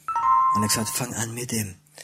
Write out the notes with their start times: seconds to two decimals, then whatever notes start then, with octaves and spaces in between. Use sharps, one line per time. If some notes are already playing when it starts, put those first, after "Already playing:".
0.08 E6
0.16 A#5
0.23 C6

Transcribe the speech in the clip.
Und er gesagt, fang an mit dem.